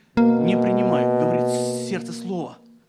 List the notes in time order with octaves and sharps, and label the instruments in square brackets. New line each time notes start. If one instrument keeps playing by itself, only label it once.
[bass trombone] B2 [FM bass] A#3